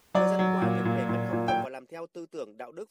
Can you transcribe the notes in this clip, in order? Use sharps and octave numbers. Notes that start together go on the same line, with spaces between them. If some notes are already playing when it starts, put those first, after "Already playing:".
F#3 D5
F#3
A#2
A#2
A#2
A#2
G5